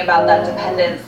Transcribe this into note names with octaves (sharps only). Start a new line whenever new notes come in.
G#2 F3 G#3 F#4
D#5
F5
C#5
G#2 F3 G#3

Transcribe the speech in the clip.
about that dependence